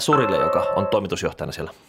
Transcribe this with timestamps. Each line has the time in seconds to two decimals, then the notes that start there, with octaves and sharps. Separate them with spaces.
0.13 C5 C#5 A5 E6
0.38 D#5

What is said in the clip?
Surille, joka on toimitusjohtajana siellä?